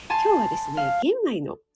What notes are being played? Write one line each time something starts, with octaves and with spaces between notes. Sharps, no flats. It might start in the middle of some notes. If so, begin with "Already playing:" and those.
G#5 A5 C6
F5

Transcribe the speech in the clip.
今日はですね、玄米の